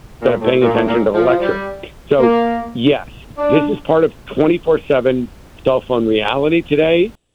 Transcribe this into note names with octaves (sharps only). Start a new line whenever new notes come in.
A#2
A2
A#2
A2
A#2
F3
F3
G3
A#3
D4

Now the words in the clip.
instead of paying attention to the lecture. So, yes, this is part of 24 7 cell phone reality today.